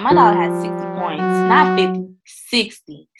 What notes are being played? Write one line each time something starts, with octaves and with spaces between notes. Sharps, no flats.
F3 G3
F#3 F#4